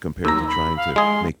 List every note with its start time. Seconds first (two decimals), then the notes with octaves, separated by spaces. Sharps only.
0.25 D#2 A#5 E6
0.47 B5
0.77 F5
0.96 G#3 G#4 C6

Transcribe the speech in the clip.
compared to Right. trying to make